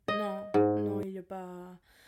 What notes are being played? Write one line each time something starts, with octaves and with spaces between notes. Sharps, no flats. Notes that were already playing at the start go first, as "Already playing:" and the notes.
D#5
G#2